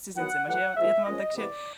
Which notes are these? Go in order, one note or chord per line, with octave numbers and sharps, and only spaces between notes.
D#3 F#3 B3 F#5
A2 E3 G3 F#5
A#2 F3 G#3 E5
A#2 F3 G#3 C#4 D#5
C3 E3 G3 B3 D5